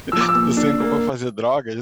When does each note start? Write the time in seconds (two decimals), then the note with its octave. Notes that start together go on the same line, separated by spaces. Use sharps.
0.12 F3 E6
0.21 D6
0.29 E6
0.35 A#2
0.57 D4
0.80 A#3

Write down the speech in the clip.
do Senko pra fazer drogas.